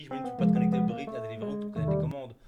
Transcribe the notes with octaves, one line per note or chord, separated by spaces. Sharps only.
C4
B3
D2 C3 F3 G#3 A#3
B3
B3
A#3
A3
G#3
E2 C3 D#3 A3
G3